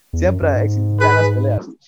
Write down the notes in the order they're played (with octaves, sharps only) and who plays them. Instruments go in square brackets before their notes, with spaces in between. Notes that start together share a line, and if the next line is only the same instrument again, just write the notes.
[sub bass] E2
F#2
F#2
G#2
[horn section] G#4 B4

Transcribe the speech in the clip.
siempre existían las peleas,